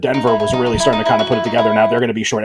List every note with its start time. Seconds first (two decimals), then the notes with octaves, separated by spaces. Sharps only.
0.14 D#4
0.27 E4
0.40 E4
0.53 D#4
0.66 D#4
0.80 E4
0.93 D#4
1.05 E4
1.19 F#4
1.32 E4
1.45 D#4
1.58 E4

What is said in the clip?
Denver was really starting to kind of put it together. Now they're going to be short.